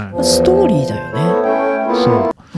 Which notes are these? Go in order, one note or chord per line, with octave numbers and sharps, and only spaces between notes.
E2 F3
C5
A3 B3 E4 A4 C#5
A3 C#4 G5
A#3 B3 E4 F4